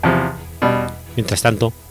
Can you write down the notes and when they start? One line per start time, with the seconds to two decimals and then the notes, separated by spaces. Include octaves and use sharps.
0.03 E2 C3 F3
0.62 B2 G3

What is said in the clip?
Mientras tanto,